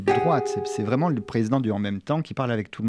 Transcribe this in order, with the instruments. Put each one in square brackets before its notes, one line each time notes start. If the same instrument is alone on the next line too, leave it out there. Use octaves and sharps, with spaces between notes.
[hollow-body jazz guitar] G4 G#4 F#5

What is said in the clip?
de droite, c'est vraiment le président du en même temps qui parle avec tout le